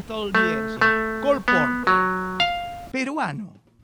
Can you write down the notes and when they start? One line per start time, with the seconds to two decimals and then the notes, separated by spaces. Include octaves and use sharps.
0.35 A3
0.81 A3
1.48 B3
1.87 F#3
2.40 F5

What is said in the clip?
estadounidense. Cole Porter, peruano,